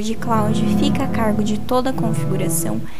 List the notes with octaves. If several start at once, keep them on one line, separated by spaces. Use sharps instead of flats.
G#1 C#2 D3 F3 G#3 B3
B2 D3 E3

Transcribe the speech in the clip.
de cloud fica a cargo de toda a configuração,